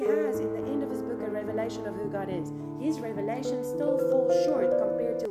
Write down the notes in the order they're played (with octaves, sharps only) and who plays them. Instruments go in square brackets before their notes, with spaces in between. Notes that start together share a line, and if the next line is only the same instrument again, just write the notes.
[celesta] G#4
[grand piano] G#3 [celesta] A4
[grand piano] A2
A2
C4
G#3
A2
A3
D3
D3
E4
A3
D3
[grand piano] B3 [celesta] B4
[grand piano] E3
[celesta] C5
[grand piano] E3 [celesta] B4
[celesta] C5
[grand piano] F4 [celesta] C5
[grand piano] B3 [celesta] C5
[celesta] D5
[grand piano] E3